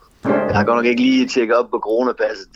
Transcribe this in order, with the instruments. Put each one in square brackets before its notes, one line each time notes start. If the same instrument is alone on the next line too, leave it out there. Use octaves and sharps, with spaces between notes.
[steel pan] G#3 A3 C#4 D4 G4 C5